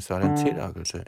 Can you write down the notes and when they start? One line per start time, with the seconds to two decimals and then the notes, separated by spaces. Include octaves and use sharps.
0.23 D3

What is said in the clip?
sådan tillokkelse